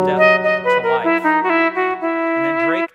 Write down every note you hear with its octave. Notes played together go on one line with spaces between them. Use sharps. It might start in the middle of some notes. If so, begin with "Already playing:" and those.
Already playing: F#3
D#5
D#5
B4
A#4
E4
D#4
F#4
E4
F#4
E4